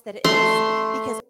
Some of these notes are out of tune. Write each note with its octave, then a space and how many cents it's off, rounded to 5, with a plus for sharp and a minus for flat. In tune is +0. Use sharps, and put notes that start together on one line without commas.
A3 +0 C6 +0